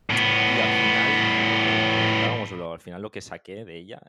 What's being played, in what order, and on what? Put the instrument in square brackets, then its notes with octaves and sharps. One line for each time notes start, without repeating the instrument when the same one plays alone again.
[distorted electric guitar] A2 B3